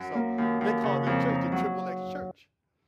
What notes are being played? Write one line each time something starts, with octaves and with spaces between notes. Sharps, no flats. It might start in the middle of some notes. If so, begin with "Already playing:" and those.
Already playing: F#2
A#3
D#2
D#2
C#3
F2
D#4
F#3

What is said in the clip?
So they call their church the Triple X Church.